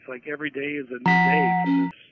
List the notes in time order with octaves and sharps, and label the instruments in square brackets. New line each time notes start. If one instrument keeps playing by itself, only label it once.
[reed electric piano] F3 [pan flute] F#5 [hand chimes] A#5 B6
[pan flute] C#4